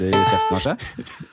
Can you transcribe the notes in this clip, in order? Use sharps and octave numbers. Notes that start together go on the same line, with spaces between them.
A4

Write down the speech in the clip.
i kjeften, kanskje.